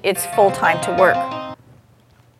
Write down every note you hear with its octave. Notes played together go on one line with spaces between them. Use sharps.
F3
A3
C4
D#4
F3
A3
C4
D#4